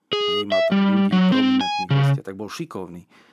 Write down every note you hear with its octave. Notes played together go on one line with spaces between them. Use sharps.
G#4
E5
G3
F#3
C4
G#5
C#3